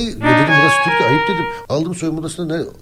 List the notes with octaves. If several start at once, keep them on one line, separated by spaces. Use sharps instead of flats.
D4 D#4
C#5 G#5
A#4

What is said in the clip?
Ya dedim burası Türkiye ayıp dedim. Aldım soyunma odasında ne,